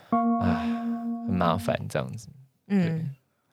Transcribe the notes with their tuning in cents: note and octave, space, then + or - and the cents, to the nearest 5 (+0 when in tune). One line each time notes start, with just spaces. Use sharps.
A#3 +0 F5 +0 C#6 +0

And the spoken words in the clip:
啊很麻烦这样子。嗯，